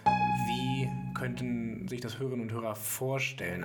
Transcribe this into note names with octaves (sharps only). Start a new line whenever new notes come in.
B1 G#5